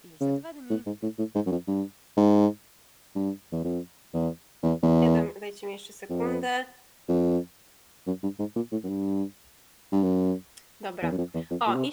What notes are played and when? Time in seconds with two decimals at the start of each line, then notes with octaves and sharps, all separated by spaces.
0.21 C#3
0.70 A2
0.86 G#2
1.02 A2
1.18 A2
1.35 G#2
1.46 F#2
1.51 F2
1.67 G2
2.17 G#2
3.15 G2
3.52 E2
3.64 F2
4.14 E2
4.63 E2
4.83 E2
6.10 F2
7.09 F2
8.07 F#2
8.23 G2
8.39 G#2
8.56 A#2
8.72 A2
8.84 F#2
8.89 G2
9.92 G2
10.03 F#2
11.02 E2
11.11 F#2
11.18 F2
11.34 E2
11.51 F2
11.67 A#2
11.75 C3